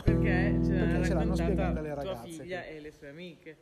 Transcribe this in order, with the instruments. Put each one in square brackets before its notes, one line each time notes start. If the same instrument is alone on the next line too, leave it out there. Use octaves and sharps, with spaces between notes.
[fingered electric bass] B1 B2 E3